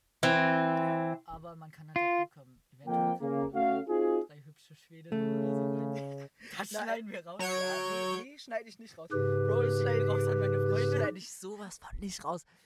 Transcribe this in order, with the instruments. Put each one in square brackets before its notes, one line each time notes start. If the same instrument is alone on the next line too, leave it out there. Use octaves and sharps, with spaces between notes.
[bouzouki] E3 C4
[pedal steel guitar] F4
[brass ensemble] F2 F3 A#3 G5
C#3 A#3
A3 C#4 F#4 F5
C4 D#4 F4 F#4 G#4
[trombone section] C#3 [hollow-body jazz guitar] A3
[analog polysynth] F#3 C#5 G6 G#6 D7
[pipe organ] G#2 C#3 G4 B4